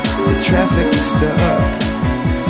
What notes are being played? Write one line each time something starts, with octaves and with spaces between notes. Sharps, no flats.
D4 G4
C4 D#5
D4 A#4
D5 D#5 F5